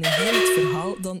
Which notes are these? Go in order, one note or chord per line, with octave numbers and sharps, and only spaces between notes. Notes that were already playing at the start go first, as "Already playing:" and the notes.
E5
D#5
A#4
E5
F#4